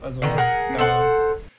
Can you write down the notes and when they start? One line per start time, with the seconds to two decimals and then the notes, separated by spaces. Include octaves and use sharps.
0.22 D3 D#3
0.38 G#4 A#4 F#5
0.78 A4 C5 F#5